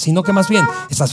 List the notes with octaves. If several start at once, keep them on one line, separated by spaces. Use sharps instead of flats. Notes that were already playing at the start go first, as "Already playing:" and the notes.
A#4
A#4
F#4